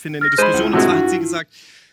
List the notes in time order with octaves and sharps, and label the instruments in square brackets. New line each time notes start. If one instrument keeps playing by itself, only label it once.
[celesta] F6 A6 A#6
[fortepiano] G#3 B5 [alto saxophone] C5 [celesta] D#7
[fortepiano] C#2 [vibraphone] E4 F4
[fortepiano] A2 C3 G#3 [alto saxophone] F#4
[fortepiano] G2